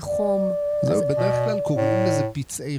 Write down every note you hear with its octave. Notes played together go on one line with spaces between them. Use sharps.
D5
B2
A2